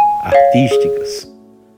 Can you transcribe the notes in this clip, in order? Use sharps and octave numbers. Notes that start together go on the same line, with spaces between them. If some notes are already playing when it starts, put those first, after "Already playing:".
Already playing: G#5
C#5 F5
G#4